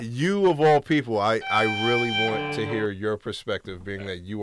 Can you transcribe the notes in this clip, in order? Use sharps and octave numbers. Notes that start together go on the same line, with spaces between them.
G5
D3